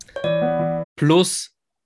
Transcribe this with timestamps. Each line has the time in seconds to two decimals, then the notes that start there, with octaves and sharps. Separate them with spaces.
0.16 C#5
0.24 E3 D5
0.42 B3
0.59 E3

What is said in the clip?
plus